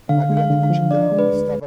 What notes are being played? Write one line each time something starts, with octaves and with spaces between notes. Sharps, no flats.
D3 F5
G#3
F5
D3
F5
F3
D4 D5
G#3
B4
D2